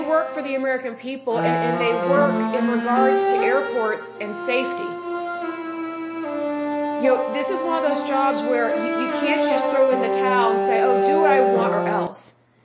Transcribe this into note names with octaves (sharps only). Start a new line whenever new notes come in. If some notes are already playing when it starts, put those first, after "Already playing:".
Already playing: C4
E3
F3
A3
A#3
G4
A#4
F4
F4
E4
D4
C4
D4
E4
D4
C4
G3
G3
F3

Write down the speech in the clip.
work for the American people and, and they work in regards to airports and safety. You know, this is one of those jobs where you, you can't just throw in the towel and say, oh, do what I want or else.